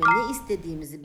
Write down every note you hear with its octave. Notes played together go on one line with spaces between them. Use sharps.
A#5 D6 F6 C7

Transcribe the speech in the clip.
ve ne istediğimizi